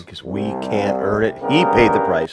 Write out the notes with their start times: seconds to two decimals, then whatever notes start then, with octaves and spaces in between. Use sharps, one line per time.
0.23 C2
1.41 C2 G2 C#3 B3 G4 A#4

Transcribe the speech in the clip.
Because we can't earn it. He paid the price.